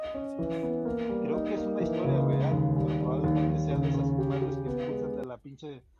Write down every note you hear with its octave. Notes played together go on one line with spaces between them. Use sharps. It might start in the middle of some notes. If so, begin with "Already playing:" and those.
Already playing: D#5
C#4
E3
B3
A#3
G3
D#4
A#3
E3
C#2
G#3
D#2
G3
G3
D#2
D#2
C#3
C#3
G4
G4
B3
G#3